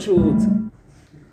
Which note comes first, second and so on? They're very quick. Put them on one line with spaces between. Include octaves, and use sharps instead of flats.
G3 A#3 A3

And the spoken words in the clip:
שהוא רוצה.